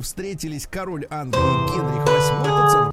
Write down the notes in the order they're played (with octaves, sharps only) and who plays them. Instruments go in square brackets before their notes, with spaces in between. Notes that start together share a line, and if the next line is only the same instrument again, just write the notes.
[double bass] E2 C3 [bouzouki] C5
[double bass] D3
[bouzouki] B4
G#4